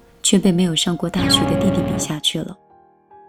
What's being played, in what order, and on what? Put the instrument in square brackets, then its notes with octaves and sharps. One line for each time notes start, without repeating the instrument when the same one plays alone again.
[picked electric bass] A#1 G2 C#3 [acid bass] C#4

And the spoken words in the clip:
却被没有上过大学的弟弟比下去了。